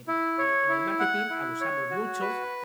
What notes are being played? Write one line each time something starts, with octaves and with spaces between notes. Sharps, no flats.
E4
C#5
E4
F#5
E4
C#5
F#4
B4